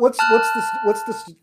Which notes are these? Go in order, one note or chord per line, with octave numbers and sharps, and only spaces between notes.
A5 F6 F#6